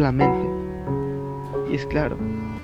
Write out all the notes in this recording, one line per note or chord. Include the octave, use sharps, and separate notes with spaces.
F#3 E4 B4 F#5 B5
C#3
C#4 G#4 C#5
A2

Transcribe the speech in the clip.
la mente. Y es claro,